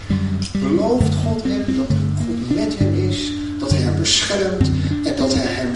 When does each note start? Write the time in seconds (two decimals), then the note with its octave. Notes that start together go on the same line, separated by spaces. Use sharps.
0.09 F#2 D3 G3
0.55 G3
1.00 F#2 D3 A3
1.23 A#3
1.45 C4
1.68 C4
1.90 G2 D3 A3
2.20 A#3
2.51 D4
2.80 G2 D3 D4
3.70 F#2 D3
4.60 F#2 D3 C4
4.85 C4
4.91 D4
5.20 C4